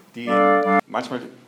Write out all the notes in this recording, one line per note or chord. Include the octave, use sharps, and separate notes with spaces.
G3 D4 A4 D5 F5
G3 D4 A4 D5 F5